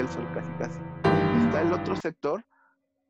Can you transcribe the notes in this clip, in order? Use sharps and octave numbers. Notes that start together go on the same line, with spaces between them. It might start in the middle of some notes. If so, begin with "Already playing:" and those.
Already playing: F#1 E2
A1 G2 D#3 G4